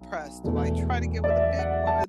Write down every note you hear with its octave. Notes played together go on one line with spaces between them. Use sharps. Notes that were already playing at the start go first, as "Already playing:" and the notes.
Already playing: B1
E1 E2 B2 A3
D5
E5
F#5
A5